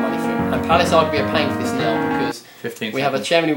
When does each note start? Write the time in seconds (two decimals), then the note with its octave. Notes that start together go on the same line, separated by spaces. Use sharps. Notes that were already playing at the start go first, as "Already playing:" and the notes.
Already playing: A#3 C#4
0.09 E3
0.24 A#3
0.39 F#2
0.55 F#2
0.71 F#2
0.86 D#3
1.02 D#4
1.17 G#2
1.33 A#3
1.48 D#4
1.64 A#3
1.80 D#3
1.95 C#4
2.11 C#4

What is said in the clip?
money for him. And Palace arguably are paying for this now because 15 we have a chairman who